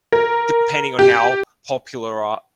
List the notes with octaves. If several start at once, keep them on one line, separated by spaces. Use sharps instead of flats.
A#4
G4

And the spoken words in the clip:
depending on how popular